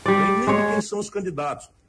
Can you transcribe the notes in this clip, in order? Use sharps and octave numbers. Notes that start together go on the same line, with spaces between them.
G3 D5
G#3 C#5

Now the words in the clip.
que vem, nem de quem são os candidatos.